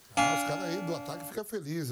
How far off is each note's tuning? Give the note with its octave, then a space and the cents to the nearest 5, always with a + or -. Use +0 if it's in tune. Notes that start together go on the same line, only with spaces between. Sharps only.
D4 -30 F5 +0 G#5 -20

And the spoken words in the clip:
Ah, os caras aí do ataque ficam felizes.